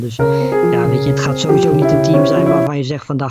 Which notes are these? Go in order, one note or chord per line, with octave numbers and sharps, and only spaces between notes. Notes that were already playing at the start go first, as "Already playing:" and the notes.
C#3 A#4
C4
G#4
F3
C#3
C#3
C4
F3 G4
C#3
E4
C#3
C4 C#4
F3
E4